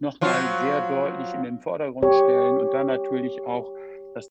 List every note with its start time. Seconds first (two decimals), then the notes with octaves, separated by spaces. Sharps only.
0.21 F3 F#3 F4
2.03 G4 C#5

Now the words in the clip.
nochmal sehr deutlich in den Vordergrund stellen und dann natürlich auch das